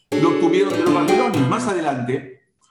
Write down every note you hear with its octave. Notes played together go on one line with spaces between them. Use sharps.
D4 F#4 G#4 A4 C#5
E3 D#4
D3 A#3 F4 A4 D5
F#4 G#4 G5
B2 F3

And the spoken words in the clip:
lo obtuvieron de los babilonios. Más adelante,